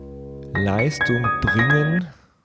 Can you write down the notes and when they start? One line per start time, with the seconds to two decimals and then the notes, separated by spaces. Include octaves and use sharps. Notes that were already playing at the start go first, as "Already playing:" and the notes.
Already playing: C#2
0.55 A#6
0.79 C#7
1.01 G#6
1.24 D#6
1.47 G#6
1.59 A#6
1.70 G#6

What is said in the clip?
Leistung bringen